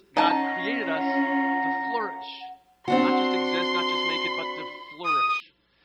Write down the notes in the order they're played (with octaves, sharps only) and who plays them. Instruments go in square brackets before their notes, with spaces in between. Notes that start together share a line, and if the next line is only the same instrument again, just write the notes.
[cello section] C#4 F4 [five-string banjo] D#4 A5 [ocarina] F#5 [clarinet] A#5
[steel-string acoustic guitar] C4 D4 F#4 [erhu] C6
[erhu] D#6